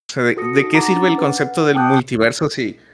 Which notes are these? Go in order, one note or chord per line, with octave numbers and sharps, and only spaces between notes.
F#4 A4 D#6 A#6 C#7
D#4 A4
F#5 A#5 D6
C#4 D4 A6
B4 F#5
G5 A5 D6 D#6 F#6 G6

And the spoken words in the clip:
O sea, ¿de, qué sirve el concepto del multiverso si